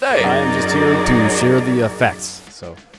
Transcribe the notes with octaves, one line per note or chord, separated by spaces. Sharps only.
F#2 D#4 F#4 G#4 A#4 D5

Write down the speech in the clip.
day? I am just here to share the uh, facts. So